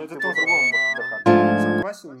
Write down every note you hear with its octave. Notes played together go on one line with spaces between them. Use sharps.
A6
B6
C#7
B6
G#6
A6
G#2 F3 A3 D4 F4 G#6